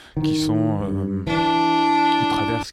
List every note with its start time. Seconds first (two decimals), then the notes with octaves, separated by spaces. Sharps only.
0.17 D#3
0.80 G2
1.27 E3 D4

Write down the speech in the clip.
qui sont euh, traverses